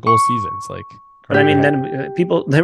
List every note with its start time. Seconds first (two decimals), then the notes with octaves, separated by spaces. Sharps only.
0.07 C#6
1.34 G4